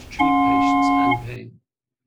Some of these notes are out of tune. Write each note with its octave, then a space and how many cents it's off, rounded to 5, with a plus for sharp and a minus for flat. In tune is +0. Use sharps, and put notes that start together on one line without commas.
C#4 +0 F#5 -45 C6 +0